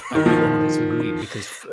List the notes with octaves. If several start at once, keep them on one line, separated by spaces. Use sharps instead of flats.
D#3
F3
D#3